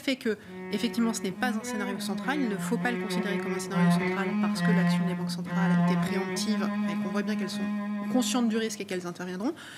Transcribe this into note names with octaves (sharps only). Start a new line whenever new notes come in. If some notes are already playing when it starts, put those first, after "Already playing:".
F#3
G#3
B3
G#3
F#3
F3
F#3
F3
F#3
G#3
F3
F3
F#3
G#3
G#3
G#3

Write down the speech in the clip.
fait que effectivement ce n'est pas un scénario central, il ne faut pas le considérer comme un scénario central parce que l'action des banques centrales a été préemptive et qu'on voit bien qu'elles sont conscientes du risque et qu'elles interviendront,